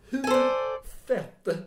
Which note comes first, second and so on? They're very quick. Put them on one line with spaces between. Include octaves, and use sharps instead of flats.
G#5 A4 C5 D5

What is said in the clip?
Hur fett